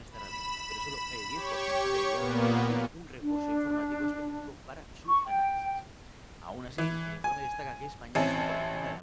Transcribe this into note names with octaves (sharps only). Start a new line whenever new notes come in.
B5 E7
G4 C#5 C#6
A#2 A#3 B3
D4
C#6
G5
E3
G#5
A1 C4 C#4 E4 G#5 A5